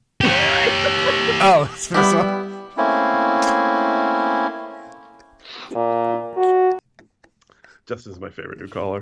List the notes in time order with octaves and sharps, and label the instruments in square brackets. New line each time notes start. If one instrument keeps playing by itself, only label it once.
[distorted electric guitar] G4 C#5
[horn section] G3 [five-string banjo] B3 E4 G4
[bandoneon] A3 A#3 C4 C#4 E4
[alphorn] A#2
F#4